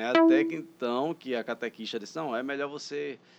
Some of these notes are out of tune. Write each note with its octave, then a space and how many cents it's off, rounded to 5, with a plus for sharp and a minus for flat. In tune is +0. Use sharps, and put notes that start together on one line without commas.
E4 +0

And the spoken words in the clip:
Né? Até que então, que a catequista disse, não, é melhor você